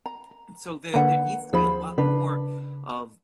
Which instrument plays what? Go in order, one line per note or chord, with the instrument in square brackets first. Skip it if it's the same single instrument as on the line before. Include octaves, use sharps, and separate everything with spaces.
[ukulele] A#5
[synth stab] D3 A#3 [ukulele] B4 F#5
[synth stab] D#2 F3 [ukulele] G#4 C5 B5
[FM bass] C#3 [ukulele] D4 B4